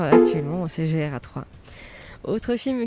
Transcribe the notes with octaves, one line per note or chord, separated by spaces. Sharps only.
B3 F4 G#4 A4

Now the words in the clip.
actuellement au CGR à 3. Autre film